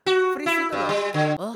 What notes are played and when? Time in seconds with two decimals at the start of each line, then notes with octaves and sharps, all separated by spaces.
0.06 F#4
0.46 E4
0.72 G2
0.89 G3
1.14 D3